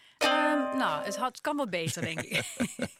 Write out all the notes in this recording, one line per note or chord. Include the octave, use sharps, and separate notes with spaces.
C4 D#4 D5 D#5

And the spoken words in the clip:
Um, nou, het had, kan wel beter, denk ik.